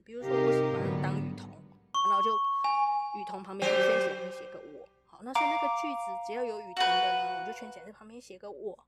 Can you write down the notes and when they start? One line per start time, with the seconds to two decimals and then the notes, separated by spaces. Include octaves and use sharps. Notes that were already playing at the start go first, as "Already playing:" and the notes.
0.23 C3 D#4 G4 A#4 D#5 F5
0.76 G#2 D3 F#3 B3
1.94 C#6
2.64 G#5
3.62 F#3 G4 C5
5.35 F5 A#5 D6
6.77 F#4 B4